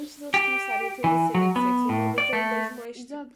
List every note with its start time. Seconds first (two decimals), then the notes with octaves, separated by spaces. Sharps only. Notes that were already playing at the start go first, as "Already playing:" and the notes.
0.34 G4
1.04 E3
1.35 F#3
1.56 B3
1.89 A2
2.18 D5
2.33 A3